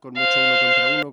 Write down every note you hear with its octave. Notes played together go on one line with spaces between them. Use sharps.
C5 F5